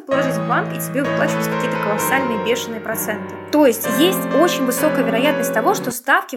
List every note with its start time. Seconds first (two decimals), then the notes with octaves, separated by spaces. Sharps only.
0.11 A2 E3 A3 C#5 D#5
1.04 A2 E3 A3 C#5 D#5
1.28 A4 B4
1.52 A#4 C5
1.75 A4 B4
1.98 G2 D#3 F#3 A#4 C5
2.92 G2 D#3 F#3
3.84 C3 F3 A3 C#4 C5 D5
4.31 C5 D5
4.77 C3 F3 A3 C#4 B4 C#5
5.24 B4 C#5
5.72 D3 F#3